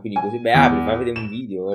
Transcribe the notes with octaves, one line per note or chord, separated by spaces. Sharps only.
G#5
E2
E7